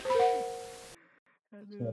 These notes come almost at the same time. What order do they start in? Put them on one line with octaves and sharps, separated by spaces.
C5 B5 A#4 F#5